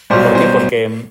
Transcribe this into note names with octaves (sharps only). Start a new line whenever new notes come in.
B1 B2 G3 C5
C5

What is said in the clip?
¿Por qué? Porque